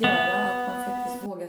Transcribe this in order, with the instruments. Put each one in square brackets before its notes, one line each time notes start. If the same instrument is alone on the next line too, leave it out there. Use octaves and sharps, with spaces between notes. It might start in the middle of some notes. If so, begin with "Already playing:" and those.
[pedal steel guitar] B3